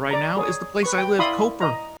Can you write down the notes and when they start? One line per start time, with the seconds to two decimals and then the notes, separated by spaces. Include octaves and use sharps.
0.11 D5 A#5
0.37 G#4 C#5
0.83 B4 C#6
0.98 G5
1.19 E4 D5 F5 B5 C6 D#6
1.61 D#5 A#5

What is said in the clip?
right now is the place i live koper.